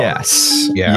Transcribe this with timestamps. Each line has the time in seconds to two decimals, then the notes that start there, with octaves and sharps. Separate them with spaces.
0.12 A#4
0.32 D4
0.50 D4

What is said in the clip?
yes, Yeah.